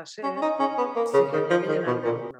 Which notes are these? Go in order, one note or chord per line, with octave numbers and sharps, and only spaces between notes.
C#4
C#4
D#4
C#4
B3
A#3
C#3
D#3
F3
D#3
B2
A#2